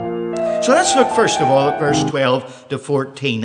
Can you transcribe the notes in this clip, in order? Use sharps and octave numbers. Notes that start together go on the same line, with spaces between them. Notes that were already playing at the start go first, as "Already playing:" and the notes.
Already playing: A#2 F3 A#3 F5
E5
D#5
F#5
G5
A5
A5
G#5
G5
F#5
C3 D#3 G#3 F5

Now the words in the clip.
So let's look first of all at verse 12 to 14.